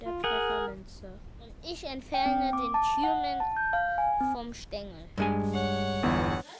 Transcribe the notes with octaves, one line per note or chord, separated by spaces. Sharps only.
F4
G#4 A#4 F#5
G5
C4
D6
A5
F#5
A5
G6
F5
G#5
C4
G2 G#3 G#5
C#5 F#5
G1 E2